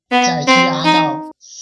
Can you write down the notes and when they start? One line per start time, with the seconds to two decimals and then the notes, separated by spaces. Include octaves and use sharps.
0.11 B3
0.47 C4
0.84 D#4